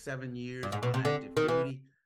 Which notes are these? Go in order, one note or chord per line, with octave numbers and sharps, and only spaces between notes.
G2
G#2
B2
C3
D3
D#3
E3